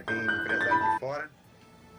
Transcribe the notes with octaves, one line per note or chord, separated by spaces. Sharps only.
G6
F#6
G6
A6
B5
A5